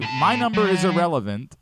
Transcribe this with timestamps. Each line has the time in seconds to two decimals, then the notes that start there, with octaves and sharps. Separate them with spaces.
0.02 A2 A5
0.54 F#3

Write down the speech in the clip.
My number is irrelevant.